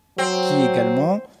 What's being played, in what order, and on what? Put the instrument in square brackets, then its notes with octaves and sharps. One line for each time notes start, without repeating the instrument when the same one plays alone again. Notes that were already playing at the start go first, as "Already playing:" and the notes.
[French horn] F#3 [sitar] C4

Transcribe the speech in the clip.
qui est également